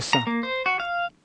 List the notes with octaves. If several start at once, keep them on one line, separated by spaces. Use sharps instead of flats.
A#5
A#3
C5
F#4
F5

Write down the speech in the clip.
sang.